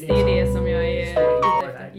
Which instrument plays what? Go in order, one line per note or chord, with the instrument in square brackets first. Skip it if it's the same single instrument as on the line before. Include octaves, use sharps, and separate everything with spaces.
[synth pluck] C#2 B2 G3 B4
B4 D#5
A#5 C#6